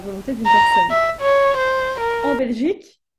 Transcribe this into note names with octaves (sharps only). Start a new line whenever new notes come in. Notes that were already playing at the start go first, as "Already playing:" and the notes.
A#5
E5
C#5
C5
A#4